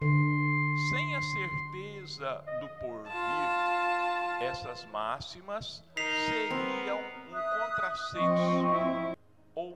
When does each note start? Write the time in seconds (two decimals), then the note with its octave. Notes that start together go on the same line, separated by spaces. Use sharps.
0.02 D3 C6
2.47 D#5
3.08 F4 A5
5.97 D#4 A#4 B6 C7 F7
6.50 B3 C4
7.33 E5 D#6 F#6
8.15 F3 C4 D#5 C#6
8.72 E4